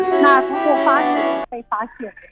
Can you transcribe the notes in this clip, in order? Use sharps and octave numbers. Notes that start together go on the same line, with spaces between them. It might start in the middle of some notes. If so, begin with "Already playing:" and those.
Already playing: F#4
C#4 E4
E4 G4
C#4 E4
B3 D4
C#4 E4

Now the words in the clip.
那通过发掘呢被发现。